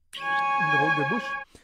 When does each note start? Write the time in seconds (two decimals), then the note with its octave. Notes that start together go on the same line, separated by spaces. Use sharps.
0.20 C#5 G#5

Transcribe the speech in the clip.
une drôle de bouche.